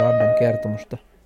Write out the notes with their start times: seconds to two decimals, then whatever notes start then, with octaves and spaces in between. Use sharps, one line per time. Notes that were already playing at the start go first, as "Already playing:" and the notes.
Already playing: D#5
0.20 D#5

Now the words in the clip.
Anden kertomusta,